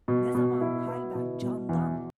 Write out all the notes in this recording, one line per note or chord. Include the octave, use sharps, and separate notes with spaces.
B2
B2
E4
B3
B2
B2
E2